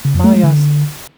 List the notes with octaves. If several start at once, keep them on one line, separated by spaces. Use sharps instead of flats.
C#3
F2
A3
G#3
D3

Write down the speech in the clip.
mājās?